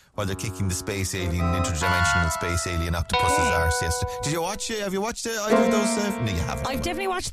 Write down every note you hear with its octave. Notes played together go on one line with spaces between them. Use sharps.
F#2
G2 F3
D3 C4 E5 D#6
F5 A5 B5 C#6 F6 F#6
E5
B4 F#5
A3 A#3 C5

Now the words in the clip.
while they're kicking the space alien, interdimensional space alien octopus's Okay. arse. Yes. Did you watch it? Have you watched uh, either of those? Uh, no, you haven't. I've definitely watched